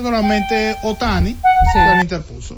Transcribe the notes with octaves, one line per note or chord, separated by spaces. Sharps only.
G5
F#5
A#5
A5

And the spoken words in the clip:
solamente Otani, sí. el interpuso,